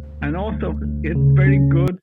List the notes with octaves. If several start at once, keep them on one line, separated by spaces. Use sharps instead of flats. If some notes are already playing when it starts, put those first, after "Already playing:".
Already playing: D2
D2
D2
D2
C#3
C#4